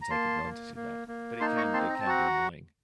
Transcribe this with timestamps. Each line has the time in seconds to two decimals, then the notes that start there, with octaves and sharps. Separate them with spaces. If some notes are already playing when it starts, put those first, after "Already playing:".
0.02 A#5
0.10 A#3 A5 C6
0.43 A#3
0.76 A#3
1.08 A#3
1.40 D#4 A5 C6
1.57 A#5 C#6
1.73 C4 A5 C6
1.89 A#5
2.00 A5
2.06 F#4 F#5 A#5